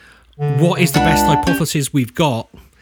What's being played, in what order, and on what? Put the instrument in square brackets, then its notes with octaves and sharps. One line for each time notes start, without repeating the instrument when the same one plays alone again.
[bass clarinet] D3
C#3
[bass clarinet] C#2 [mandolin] D4 F#5 B5
[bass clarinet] C#4 [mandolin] G4